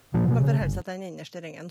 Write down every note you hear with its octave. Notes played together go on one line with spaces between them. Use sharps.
A#2 F3 A#3
B2 A#3
C#3
G1